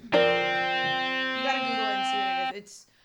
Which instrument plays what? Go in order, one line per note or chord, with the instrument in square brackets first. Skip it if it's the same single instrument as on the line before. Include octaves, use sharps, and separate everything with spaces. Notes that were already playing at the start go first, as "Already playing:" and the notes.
[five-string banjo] F3 A#4 D5 [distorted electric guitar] C4